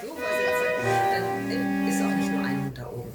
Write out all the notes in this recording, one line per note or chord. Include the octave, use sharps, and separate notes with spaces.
B4 D#5
A#2 G4
G3 C#4